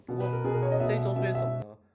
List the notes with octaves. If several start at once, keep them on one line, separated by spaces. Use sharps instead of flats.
B2
B4
A#4
B2 G#4
A#4
C#5
D#5
B2 E5
E5
B2 E5
E5